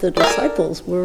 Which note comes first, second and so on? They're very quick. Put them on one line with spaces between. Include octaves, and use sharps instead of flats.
D5 E5 A#4 G#5 A4